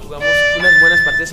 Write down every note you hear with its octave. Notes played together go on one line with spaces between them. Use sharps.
D5
A6